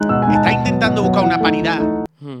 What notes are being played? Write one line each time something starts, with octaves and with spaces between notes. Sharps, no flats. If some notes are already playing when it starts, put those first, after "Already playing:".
Already playing: G#3 D#4 F#6
B2 E6
G#5
G#3 D#4
A5
B2 A5
F#3 B3
B2
F#3 B3
E3 F#5
A3 D#4
E3
A3 D#4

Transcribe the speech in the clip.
Está intentando buscar una paridad